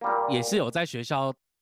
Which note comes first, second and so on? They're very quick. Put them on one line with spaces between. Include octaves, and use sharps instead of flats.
A#3 G3 A#2